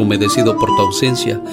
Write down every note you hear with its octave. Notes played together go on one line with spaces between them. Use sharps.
D6
E5
D#5
B5
B5